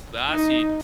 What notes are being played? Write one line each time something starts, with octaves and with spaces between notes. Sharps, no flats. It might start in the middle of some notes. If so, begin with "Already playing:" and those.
D#4